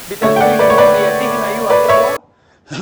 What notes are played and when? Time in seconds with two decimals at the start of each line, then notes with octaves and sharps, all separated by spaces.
0.22 D3 A3 C#5 E5
0.36 G5
0.40 D5 F#5
0.59 B4 D5
0.70 C#5
0.78 B4 D5
1.70 B4 D5
1.88 C#5 E5